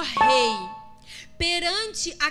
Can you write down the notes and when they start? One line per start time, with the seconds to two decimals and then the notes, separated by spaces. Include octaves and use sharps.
0.17 A5 C#6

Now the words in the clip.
Rei, perante a